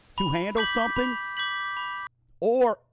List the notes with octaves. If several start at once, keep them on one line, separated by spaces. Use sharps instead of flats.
B5
D6 G6 B6 F#7
B5
D6 G6 B6 F#7
B5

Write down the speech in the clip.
to handle something or